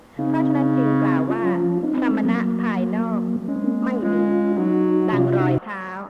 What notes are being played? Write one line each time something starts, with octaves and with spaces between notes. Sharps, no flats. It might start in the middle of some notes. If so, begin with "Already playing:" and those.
C#3 C4 D#4
C#4 F4
F#3
F3
C4 D#4
C4 D#4
G#3 C4
F#3 A#3
G#3 C#4
C4
A#3 C#4
G#3 C#4 F4
F#3 D#4 F#4
C3 C#4 F4
D#4 F#4